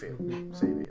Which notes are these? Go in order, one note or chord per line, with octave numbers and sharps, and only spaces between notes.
F3
A3 D4 F#4